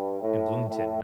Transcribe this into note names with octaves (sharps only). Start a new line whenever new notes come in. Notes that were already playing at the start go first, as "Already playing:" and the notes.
Already playing: G2
A2
A2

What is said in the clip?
in Bloomington.